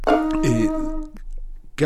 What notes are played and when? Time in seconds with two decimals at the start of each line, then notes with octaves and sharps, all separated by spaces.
0.07 D4 D#4 F5 F#5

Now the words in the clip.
eh, que